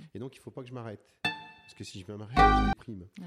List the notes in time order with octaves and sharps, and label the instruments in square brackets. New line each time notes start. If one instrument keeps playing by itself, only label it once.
[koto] A5
[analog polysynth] G#1 [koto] F#4 G4 [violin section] G5